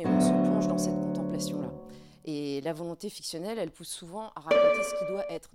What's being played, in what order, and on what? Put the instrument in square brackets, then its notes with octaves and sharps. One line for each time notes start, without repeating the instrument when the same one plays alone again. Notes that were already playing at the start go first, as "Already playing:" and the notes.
[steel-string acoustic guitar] D2 F#3 B3
[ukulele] D5